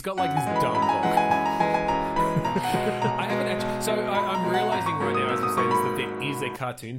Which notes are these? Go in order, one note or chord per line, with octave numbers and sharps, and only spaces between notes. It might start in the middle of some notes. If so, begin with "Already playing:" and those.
F#2 F#5
G#5
E3 G#3
B5
F#2 B5
A#5
G#5
E3 G#3 F#5
G#5
F#2 G#5
A#5
E3 G#3 G#5
G#5
F#2 A#5
E3 G#3 B5
B1 A#5
F#5
B2 G#3
B1 A#5
B2 G#3
B1
B2 G#3
B1 B5
A#5
B2 G#3
F#5
G#1 A#5
C#6
G#2 F#3 A#3
D#6
G#1 E6
D#6
G#2 F#3 A#3 C#6
B5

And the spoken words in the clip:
got like this dumb Vulcan. I haven't actually. So I, I'm realizing right now, as we say this, that there is a cartoon